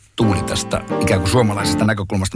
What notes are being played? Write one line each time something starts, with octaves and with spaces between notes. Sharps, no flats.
A2 G3 C4
D#3 A#3 D4 G4 D5
F2 D3 A3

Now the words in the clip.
Tuuli tästä ikään kuin suomalaisesta näkökulmasta.